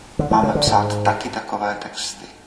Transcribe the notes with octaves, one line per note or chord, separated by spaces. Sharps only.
D3
E3
C#3
D3
G#2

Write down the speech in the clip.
Máme psát taky takové texty